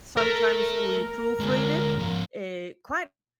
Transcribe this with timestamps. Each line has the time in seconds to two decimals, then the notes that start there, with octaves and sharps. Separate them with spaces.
0.17 A3 A#4
1.40 D2 G#3
1.99 G#2 F3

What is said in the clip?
Sometimes we proofread it. Uh, quite